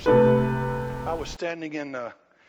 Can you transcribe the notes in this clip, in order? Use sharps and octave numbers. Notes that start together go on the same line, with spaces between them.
C3 A3 B4